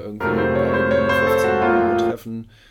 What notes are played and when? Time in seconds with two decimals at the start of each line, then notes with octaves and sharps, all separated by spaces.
0.20 F2 C3 F#3 A3 A#4
0.38 C5
0.55 C#5
0.74 C5
0.91 C#5
1.09 C5
1.27 A4
1.44 F#4
1.62 A1 A2 F3 A#3 F4